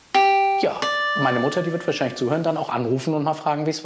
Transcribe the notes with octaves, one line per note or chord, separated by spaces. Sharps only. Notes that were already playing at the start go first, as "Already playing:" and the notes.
G4
D5